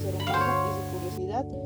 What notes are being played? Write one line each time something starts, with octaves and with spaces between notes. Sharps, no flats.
B5
F5
C5
C#5